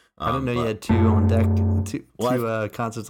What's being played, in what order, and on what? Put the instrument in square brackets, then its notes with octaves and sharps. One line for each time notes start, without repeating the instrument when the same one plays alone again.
[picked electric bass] F#2 A3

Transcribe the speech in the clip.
Um, I didn't know but, you had two on deck, two, well, two uh, concerts